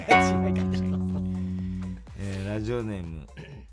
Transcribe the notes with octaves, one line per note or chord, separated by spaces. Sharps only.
F#2 C#5 F#5